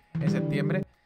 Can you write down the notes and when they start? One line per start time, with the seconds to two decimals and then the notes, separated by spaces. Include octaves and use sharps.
0.15 E3
0.21 D3
0.27 G3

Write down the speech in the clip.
en septiembre,